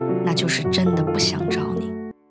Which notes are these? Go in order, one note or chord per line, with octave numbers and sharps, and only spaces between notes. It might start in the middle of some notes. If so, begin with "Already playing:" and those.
Already playing: C3 F4 A4
F#3
C3
F#2 F#4
F4 A4
D#3
F4 A4
F#2
F4
A3 F#4
A3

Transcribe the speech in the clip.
那就是真的不想找你。